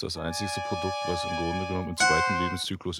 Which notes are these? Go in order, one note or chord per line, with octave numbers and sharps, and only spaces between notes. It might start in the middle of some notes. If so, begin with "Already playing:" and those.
D5 G#5
C5 F#5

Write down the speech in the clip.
das einzigste Produkt, was im Grunde genommen im zweiten Lebenszyklus